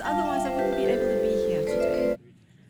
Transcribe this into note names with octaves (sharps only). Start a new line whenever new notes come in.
G3 D4 F4 F5 A5
E5 G5
C5 E5
G4 B4
G4 B4
A4 C5
A3 C4 F4 B4 D5
C5 E5
B4 D5